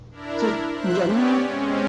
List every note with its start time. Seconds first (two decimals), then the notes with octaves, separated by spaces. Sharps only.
0.11 D4 E4 A#4
0.73 C5 E5 F#6
1.03 B3 C#4 G4 C#5 D5
1.44 G#3 C4 C#4